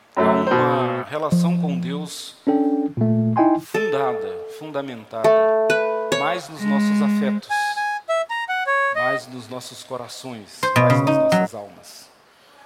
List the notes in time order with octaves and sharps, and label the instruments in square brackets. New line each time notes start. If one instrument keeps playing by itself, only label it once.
[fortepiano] F#2 F#3 A3
B2 C5
[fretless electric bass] F3
[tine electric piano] C#4 D4 A4 G5
A#2 A3
D#4 E4 D#5 G5 G#5 C6
[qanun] A4
A3
B4
C#5
[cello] G#3
[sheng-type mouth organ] G#5
G#5
E5
A#5
F#5
C#5
D#5
[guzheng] C5
B2
C#3
D#4
F#3